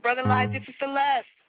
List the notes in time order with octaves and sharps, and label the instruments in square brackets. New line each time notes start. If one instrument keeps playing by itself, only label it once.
[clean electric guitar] G#2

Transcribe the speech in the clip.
Brother Light, this is Celeste.